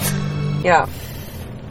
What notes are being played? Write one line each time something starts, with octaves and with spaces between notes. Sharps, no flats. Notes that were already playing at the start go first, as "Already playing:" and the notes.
Already playing: G2 D3 C#6 E6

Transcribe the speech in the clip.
ja.